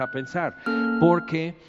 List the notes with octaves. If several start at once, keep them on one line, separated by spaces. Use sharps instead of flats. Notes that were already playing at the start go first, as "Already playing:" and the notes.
Already playing: F#6
A#3 C#4 A4 F6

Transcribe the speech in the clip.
a pensar. Porque